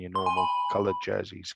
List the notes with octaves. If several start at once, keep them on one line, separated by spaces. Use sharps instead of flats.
C6
G#5
B5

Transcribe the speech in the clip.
your normal coloured jerseys?